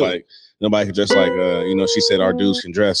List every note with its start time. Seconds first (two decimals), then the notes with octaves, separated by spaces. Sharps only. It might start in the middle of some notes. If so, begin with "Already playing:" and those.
1.10 C4 B4
1.41 A#4
2.21 B3